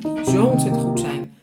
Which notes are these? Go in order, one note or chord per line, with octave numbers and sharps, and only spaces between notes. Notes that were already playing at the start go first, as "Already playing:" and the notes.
D#4
C3
D#3
A#3
F4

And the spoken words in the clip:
die zo ontzettend goed zijn...